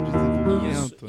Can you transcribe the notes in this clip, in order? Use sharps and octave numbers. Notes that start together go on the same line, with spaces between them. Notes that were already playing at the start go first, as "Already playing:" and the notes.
Already playing: D#2 D#3
D#2
G3